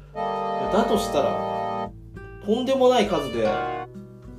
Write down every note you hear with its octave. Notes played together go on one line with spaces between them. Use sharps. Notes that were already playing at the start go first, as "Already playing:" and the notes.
G3 A#3 A4 D#5
D5
A#2 D#3 F4 F#4 F#5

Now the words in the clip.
なと。だとしたらとんでもない数で